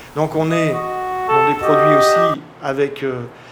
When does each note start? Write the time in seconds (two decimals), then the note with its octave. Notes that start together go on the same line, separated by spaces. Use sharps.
0.50 D#5
0.74 F#4
1.29 A4
1.62 F#4 G4 D#5
2.09 D4